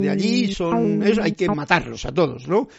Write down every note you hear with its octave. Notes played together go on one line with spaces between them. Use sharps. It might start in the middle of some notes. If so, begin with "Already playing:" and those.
Already playing: G3
A#3
G#3
G#3